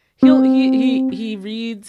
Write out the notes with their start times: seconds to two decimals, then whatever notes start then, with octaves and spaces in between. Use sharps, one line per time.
0.23 C4